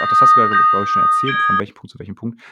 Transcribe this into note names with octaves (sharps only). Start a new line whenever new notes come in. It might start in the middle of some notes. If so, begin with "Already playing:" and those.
Already playing: D#6 G6 A#6
D#6 G6 A#6
G#6 D7 G7